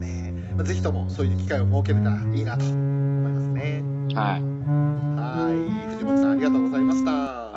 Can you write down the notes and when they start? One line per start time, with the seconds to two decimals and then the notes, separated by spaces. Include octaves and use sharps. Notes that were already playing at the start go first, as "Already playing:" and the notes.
Already playing: F2
0.46 F#2
1.15 F#2
1.50 G2
1.86 G#2
2.21 A2
2.55 C#3
3.60 C#3
4.64 D3
5.00 D3
5.35 E3
5.70 A3
6.05 C#4
6.40 C4
6.74 C4